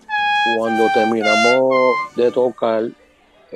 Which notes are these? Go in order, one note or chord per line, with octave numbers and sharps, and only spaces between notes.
G#5
G5
F5
C6